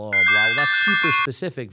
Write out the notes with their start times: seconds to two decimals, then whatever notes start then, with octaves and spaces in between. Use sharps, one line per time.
0.13 F#6 C7
0.27 D6 G6
0.35 G#6
0.43 F#6
0.58 D6 A6
0.73 F#6
0.88 D6
1.04 C#6